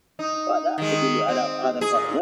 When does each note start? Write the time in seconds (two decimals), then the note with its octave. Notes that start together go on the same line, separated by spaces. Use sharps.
0.19 D#4
0.78 D#3 G#3
1.28 C4
1.81 G#4
1.95 A#2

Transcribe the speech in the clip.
وهذا يدل على هذا الفضل.